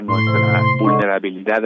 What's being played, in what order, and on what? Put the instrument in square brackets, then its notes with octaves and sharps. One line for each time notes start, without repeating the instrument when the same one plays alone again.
[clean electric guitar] A2 [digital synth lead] C6
[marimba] C3 E3
[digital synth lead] D3 [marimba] D#5 C#6